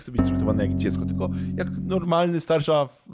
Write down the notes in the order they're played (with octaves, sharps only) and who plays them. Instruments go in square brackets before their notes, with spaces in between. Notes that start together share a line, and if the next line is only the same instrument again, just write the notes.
[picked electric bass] F#1 F#2 C4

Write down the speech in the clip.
chce być traktowane jak dziecko, tylko jak normalny, starsza,